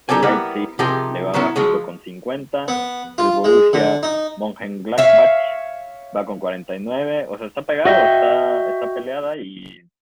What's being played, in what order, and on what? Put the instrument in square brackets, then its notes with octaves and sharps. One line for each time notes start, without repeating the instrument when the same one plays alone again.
[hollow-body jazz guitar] D#4 G4 A4 D5 G#5
G3 A#3 B3 E4 B4
C3 F3 D#4 G4 G#4 A#4
A#2 F#3 B3 C#4 E4
F3 F#3 G#3
[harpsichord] B3
F4
G#3
D3
D#4
[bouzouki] C#5 E5 F5
[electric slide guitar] F#4 D#5 E5 G5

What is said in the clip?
El Leipzig le va bajito con 50. El Borussia Mönchengladbach va con 49. O sea, está pegado, está, está peleada y